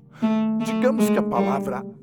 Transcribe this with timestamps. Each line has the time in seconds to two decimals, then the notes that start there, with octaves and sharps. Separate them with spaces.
0.22 A3
0.60 A3
0.98 G#3
1.35 G3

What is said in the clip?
Digamos que a palavra